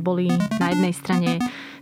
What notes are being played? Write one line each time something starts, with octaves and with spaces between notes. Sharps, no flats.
B3
G#3
A3
C#4
D4
B3
B3
B3